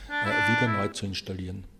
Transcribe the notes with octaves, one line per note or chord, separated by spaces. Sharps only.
D4
E4
D4
E4